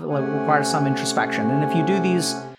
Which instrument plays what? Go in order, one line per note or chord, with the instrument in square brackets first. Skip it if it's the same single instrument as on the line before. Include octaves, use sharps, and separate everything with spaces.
[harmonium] C3 A3 C#4 F#5 G#5